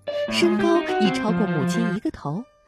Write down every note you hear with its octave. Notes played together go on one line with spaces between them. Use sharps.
D5
A2
G#3
G4
D#4
F#4
C4
F3
F3
F3
F3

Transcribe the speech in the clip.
身高已超过母亲一个头，